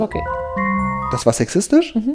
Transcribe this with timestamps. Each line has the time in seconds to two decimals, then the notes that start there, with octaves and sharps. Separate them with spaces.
0.11 A#1 D#2 F5 B5 B6
0.26 C5 B5 C6 F#6
0.56 G3 C#6 A#6 C7
0.78 C2 A#5
1.02 B5 D#6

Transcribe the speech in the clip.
Okay. Das war sexistisch?